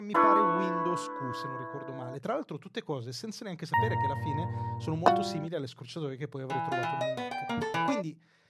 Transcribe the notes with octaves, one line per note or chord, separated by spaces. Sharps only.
A3 D4 E4 B4
G2 A#2 A#5
G2 A#2
G3 F4 F#4
E3
F4
E3
D#5
B3
G5
A#3
A4
E3
D4